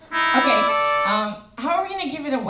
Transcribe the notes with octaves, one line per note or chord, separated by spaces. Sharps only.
D#4 E4
D5
A4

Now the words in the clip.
okay, um, how are we gonna give it away?